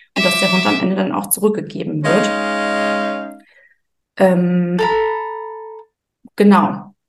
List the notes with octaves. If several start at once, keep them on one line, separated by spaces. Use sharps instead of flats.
E5 D6
G#3 C#4 D#4 F5
A4 A#5 B5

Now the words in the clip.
und dass der Hund am Ende dann auch zurückgegeben wird. Ähm, genau.